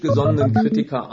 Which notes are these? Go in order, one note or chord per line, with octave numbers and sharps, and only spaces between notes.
A2 C#5
A2 D#5
A2 E5
A3 F#5
A3